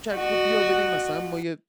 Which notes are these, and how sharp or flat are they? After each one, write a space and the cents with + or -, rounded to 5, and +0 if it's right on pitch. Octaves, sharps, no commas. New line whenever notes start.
F#4 +0 D#5 -45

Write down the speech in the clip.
کرد گفت بیا بریم مثلا ما یه